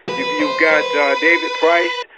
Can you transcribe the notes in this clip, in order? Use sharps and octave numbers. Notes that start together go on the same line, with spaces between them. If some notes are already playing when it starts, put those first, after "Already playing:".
B4
C5
B4